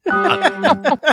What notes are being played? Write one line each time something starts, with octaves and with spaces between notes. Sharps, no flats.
G3 G5 D#6 F#6